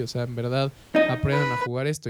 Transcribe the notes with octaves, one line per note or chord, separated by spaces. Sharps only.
D#4 D#5
B4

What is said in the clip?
O sea, en verdad aprendan a jugar esto.